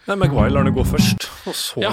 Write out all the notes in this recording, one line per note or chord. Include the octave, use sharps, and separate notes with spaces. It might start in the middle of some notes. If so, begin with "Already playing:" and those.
C#3
B1 F2 C3 G#3
G2 E3 G#3
G1 C2 F#2
A2 C3 F#3 G#3